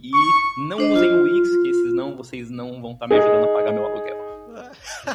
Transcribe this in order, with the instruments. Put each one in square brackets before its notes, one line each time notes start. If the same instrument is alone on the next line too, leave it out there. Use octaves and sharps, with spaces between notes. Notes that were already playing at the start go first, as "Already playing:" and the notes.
[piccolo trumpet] C#6
[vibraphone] D4 C5 D#5
F4
[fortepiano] D#4 G#4